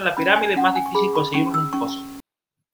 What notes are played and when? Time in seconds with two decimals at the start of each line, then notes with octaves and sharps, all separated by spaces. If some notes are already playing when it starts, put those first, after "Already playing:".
0.17 C#4 B5
0.36 G#5
0.56 C#4 F#5
0.76 G#5
0.86 C#6
0.95 G#4 B5
1.15 B5
1.34 C#4 C#6
1.54 E6
1.73 C#4 C#6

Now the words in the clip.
en la pirámide, más difícil conseguir un esposo.